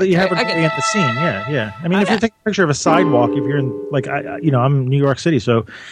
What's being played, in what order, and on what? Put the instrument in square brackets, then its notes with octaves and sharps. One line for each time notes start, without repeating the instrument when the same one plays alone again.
[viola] E5 A5
[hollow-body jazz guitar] D4 G4 G#4 B4 C5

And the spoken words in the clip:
that you have I- I a get gray in that. the scene. Yeah, yeah. I mean, I- if you're taking a picture of a sidewalk, if you're in like, I, I- you know, I'm in New York City, so